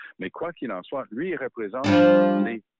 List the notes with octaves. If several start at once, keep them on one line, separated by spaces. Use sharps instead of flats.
F3 G3 D4